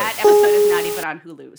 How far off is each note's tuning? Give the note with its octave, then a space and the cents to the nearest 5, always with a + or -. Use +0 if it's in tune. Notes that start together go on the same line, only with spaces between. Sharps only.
G#4 +0